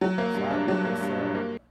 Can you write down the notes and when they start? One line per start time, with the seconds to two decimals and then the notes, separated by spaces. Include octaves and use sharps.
0.01 F#3
0.18 A#3
0.35 G2
0.51 D4
0.68 F#3
0.85 A#3
1.01 G2
1.18 D4
1.35 A#3